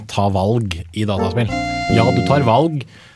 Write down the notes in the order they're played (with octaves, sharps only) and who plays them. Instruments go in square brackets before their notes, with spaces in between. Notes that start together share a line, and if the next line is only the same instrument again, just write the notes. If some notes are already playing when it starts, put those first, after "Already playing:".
[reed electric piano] G3 A#3 A4
[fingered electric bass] A#1 D4 [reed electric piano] C4 [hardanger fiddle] F5
[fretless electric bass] F#2 [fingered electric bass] E3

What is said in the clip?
si, ta valg i dataspill. Ja, du tar valg,